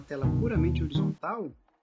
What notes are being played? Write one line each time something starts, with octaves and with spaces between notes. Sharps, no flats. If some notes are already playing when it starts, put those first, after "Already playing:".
C2 G2 B2 D#3
D#2 B2
D#3 F#3 G3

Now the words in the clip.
tela puramente horizontal